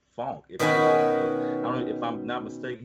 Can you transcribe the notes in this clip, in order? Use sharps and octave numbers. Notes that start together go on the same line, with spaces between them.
B2 D#3 C#4 F#4 B4 G#5